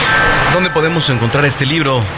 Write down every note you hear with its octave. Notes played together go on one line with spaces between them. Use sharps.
A5 E6 G6 A6